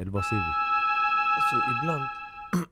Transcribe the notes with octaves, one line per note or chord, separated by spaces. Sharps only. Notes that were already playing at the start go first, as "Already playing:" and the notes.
G#5 E6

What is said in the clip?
Eller vad säger vi? Alltså ibland,